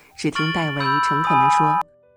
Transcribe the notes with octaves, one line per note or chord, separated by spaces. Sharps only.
C#6 F6 A6 D7 F#7
B5 E6 G6
G#5 B5 D#6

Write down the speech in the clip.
只听戴维诚恳地说